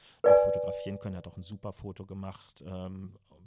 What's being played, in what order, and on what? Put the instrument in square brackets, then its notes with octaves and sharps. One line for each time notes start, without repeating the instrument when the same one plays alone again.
[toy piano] B4 D5 G#5